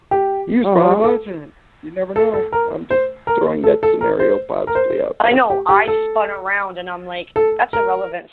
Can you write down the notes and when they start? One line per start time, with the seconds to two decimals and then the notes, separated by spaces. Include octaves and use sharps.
0.11 G4
1.04 A4
2.16 A4
2.34 A4
2.52 A#4
2.90 C5
3.27 A#4
3.64 A4
3.83 A4
4.01 A#4
4.20 C5
4.67 A#4
4.75 C5
5.50 G4
5.69 G4
5.88 A4
7.36 A4
7.73 A#4